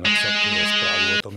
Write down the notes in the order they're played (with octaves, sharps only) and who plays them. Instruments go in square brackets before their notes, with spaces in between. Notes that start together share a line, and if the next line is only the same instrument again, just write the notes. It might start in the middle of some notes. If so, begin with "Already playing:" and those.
[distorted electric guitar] G#3